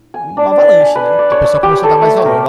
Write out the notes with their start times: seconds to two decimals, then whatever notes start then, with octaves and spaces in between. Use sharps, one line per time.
0.14 G#5
0.37 D4
0.59 E6
0.81 G#5
0.96 B4
1.19 D5
1.32 C#5
1.44 E6
1.63 G4
1.83 A4
2.01 A3
2.26 A#4